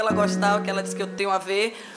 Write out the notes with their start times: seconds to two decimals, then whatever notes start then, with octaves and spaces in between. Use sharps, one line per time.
0.10 F#3 A4
0.68 A#4
0.98 B4